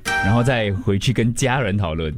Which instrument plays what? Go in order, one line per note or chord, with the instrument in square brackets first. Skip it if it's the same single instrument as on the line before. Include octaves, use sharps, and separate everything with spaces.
[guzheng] A#3 E5 G5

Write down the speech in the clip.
然后再回去跟家人讨论。